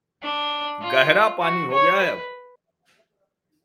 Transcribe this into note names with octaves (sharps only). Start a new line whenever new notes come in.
D4
F4
F#4
C#5
B4